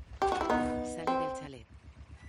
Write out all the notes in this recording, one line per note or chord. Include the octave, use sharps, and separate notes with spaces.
G4
F#4
E4
B3 D#4
C4